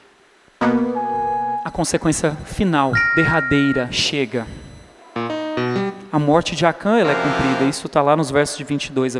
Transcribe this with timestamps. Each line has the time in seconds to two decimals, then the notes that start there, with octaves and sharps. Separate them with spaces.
0.61 B2 A#3 B3
0.96 G#5
2.93 F6 A#6 D7
5.16 A#2
5.30 D#4
5.57 B2
5.76 G3
7.05 F#2 C3 F3 A#3 E4 F4